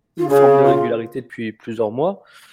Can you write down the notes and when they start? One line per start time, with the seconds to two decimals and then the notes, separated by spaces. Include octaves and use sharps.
0.18 F4
0.29 C#3 G#4
0.64 F4